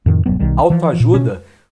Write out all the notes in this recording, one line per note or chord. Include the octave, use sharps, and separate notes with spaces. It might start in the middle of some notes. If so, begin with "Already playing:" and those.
F2 A2 D#3
E1 G2 F#3 B3
B1 D#3 G3
E3 F3
A#2
B2 C#4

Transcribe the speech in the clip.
Autoajuda